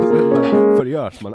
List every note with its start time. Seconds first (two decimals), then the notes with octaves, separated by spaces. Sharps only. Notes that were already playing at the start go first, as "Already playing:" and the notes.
Already playing: A#3 F4 G#4
0.10 A#3
0.31 C#4
0.52 G#3